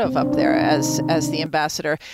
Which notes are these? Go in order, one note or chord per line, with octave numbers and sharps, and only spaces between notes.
C3 C4
C4
F#3 D4
D#4
A3 D#4
C3
D#3
C3
C3 D4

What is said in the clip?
of up there as as the ambassador.